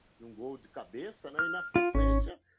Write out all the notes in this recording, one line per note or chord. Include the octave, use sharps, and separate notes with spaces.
F6
F4
G#1 C#4